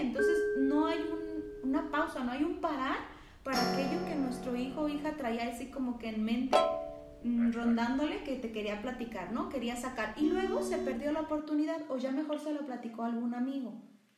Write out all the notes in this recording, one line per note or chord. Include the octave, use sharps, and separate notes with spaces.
G#4 G6
D2 C#3 F#3 A#3 D5 C#6
D3 E5
A#3 F#4